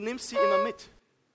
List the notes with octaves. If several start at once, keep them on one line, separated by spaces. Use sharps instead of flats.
C#5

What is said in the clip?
nimmst sie immer mit.